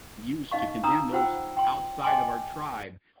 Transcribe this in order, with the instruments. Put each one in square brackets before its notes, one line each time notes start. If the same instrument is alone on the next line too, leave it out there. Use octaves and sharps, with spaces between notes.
[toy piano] D#4 D#5 F5 C#6
D4 D#4 A#5 D#6 E6
F4 C5 F#5 G5 E6
G5 C6
D#5 G5 G#5 C6 D6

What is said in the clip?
used to condemn those outside of our tribe.